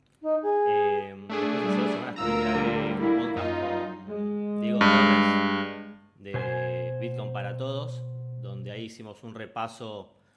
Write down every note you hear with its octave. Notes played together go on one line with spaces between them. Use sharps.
D#4
G#4
A3 D4 G#4
G3
D2 F4 A#4 A#5 E6
D3 G3
A#3 E4
F#2 D#4 F4
G#3
G2
B2 C5 G#5